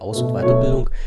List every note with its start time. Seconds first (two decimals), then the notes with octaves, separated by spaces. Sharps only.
0.12 B2 A3
0.42 B2 F#3 A3 C#5